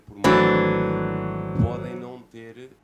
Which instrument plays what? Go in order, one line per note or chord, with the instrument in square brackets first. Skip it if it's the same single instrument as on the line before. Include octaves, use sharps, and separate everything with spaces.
[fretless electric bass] G#1 A3 [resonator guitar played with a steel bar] E3 D4 [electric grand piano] F#3 F#4 C5